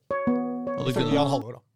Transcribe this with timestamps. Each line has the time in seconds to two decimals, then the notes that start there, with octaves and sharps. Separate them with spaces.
0.11 C#5
0.27 B3
0.67 C#5
0.96 A4
1.11 C#4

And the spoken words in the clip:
Ifølge Jan Halvor, da.